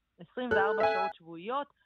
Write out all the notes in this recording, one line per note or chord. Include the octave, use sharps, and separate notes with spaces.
A4 F#6
E5 G#5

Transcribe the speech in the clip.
24 שעות שבועיות.